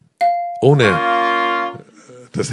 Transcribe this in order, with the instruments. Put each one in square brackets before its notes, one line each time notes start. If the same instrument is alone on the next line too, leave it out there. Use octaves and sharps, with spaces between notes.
[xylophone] F5
[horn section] A#3 C#4 F4